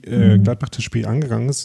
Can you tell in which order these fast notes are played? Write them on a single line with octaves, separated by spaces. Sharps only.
G3 F#3 G#2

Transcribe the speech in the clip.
äh, Gladbach das Spiel angegangen ist.